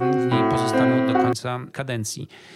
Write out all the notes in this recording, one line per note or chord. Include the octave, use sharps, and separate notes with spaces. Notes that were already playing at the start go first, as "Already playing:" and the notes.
Already playing: C4 F#4
A2
C4
F#4